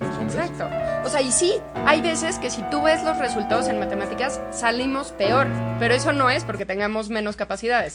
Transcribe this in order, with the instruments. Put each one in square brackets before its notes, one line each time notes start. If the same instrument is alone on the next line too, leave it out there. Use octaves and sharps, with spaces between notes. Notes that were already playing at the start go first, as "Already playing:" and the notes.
[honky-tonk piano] D3 F#3 A3 C#4 [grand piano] C#5
[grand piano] F5
E5
D#5
D5
D#5
[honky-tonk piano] A1 A2 F#3 A#3 [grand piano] F#5
[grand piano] G5
F#5
F#5
F5
F#5
G5
[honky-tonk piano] A2 F3 G#3 C4 E4 [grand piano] F#5
[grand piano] D5
C#5
D5
C5
C#5
B4
[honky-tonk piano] C2 A#2 F#3 [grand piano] C#5
[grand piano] C#5
C#5